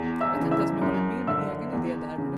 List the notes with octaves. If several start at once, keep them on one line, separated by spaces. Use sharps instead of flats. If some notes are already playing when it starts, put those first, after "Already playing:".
Already playing: E2
E5 E6
C#3 E3
E5 E6
F#2
D3 E5 E6
E2
C#3